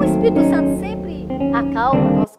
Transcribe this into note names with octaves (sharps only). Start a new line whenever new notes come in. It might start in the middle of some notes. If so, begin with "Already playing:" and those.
Already playing: D#2 D#3 F#3 A3 C4
C#4 D#4
C4
C#4
D#2 D3 G3 A#3 C4 D4